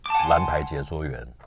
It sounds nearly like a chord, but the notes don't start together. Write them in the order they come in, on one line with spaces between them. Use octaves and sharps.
D6 A5 F#5 G#5 C6